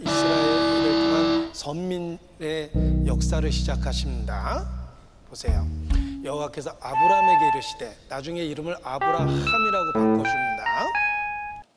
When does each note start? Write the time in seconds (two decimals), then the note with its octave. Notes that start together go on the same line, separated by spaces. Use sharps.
0.07 E4 D5
2.74 B1 D#3
5.48 D#2
5.90 C#4
6.93 A5
9.01 G4
9.19 C#2
9.47 E6
9.95 A2
10.25 G5
10.66 A#5
10.95 G#5